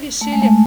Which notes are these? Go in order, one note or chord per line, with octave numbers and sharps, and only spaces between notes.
A3
G#3
A3